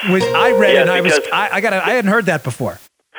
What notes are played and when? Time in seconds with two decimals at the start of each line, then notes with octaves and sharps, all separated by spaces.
0.20 A#4 C5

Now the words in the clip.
was I read yes, and I was I, I got I hadn't heard that before.